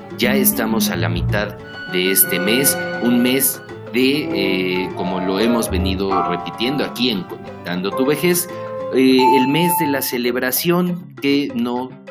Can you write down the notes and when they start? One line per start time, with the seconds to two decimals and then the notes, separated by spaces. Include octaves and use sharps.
0.24 G#3
0.52 C#4
0.69 G#3
0.94 A2
1.16 A#1
1.66 F#6
2.21 F3 F#5
3.96 D7
4.16 D2 A2 E3
4.71 E2 A5
4.94 A3 D#5 F5
5.38 A#2 A#4 C#5 D#5 G#5
5.70 E2 C#3 G3 B3
6.10 F5 G5 B5 C#6 D6 E6
7.92 C5
9.19 A5 E7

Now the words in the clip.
ya estamos a la mitad de este mes, un mes de, eh, como lo hemos venido repitiendo aquí en Conectando tu vejez, eh, el mes de la celebración que no